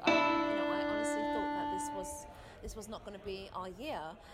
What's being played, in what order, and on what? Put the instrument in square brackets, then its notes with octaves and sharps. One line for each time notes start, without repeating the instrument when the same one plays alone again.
[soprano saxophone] D4 [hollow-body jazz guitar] E4